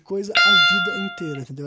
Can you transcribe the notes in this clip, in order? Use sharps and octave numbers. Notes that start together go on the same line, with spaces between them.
F5